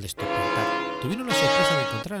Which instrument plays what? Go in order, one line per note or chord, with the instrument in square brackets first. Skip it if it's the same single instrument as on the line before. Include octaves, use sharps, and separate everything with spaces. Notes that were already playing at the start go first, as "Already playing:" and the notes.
[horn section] G#2 C#3 E3 F4
D#3 C#4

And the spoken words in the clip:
despertar, tuvieron la sorpresa de encontrar